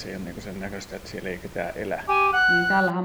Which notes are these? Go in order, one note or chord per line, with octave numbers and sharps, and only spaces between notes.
G4 G#5
F#5 F#6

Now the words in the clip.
se ei ole niin kuin sen näköistä, että siellä ei ketään elä. Niin täällähän